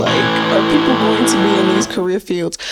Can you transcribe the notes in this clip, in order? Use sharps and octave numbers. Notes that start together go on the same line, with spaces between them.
A2 E3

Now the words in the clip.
Like, are people going to be in these career fields?